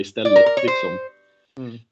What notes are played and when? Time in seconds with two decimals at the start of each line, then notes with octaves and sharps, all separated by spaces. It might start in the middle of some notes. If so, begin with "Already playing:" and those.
0.25 D5
0.36 A#4
0.46 A#4
0.57 C#5
0.68 C5